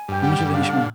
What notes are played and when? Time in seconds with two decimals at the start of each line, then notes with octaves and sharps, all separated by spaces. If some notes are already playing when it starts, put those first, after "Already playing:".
Already playing: G#5
0.08 G2 G5
0.23 G3 F#5
0.38 G2
0.54 D3 F5
0.61 F#5
0.69 F5